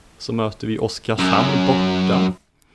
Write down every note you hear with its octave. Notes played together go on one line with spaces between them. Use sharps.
F#2